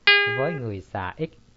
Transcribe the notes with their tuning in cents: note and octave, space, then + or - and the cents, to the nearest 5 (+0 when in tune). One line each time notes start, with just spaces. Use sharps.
G#4 -40